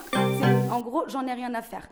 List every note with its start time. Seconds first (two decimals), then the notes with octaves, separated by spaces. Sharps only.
0.13 C2 C3 G3 C4 D6
0.42 C2 C3 G3 B3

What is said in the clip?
c'est en gros j'en ai rien à faire.